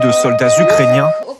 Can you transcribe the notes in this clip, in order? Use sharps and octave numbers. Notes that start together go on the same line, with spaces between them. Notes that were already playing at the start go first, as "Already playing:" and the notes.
Already playing: D#5
D#5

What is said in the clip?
de soldats ukrainiens